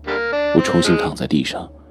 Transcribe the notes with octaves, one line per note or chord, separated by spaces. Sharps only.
D3 G3 A#3
D4
C4
F3 G#3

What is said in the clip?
我重新躺在地上，